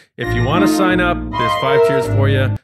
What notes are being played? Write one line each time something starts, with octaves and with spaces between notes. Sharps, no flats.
A1 D4 F4 A#6
A3 D#4 F4
A#1
D#5 F5 B5 C6
A#4 E5
G#1 D4